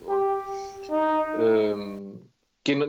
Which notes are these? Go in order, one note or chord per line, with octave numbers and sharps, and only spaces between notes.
G4
D#4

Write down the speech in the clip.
Und ähm,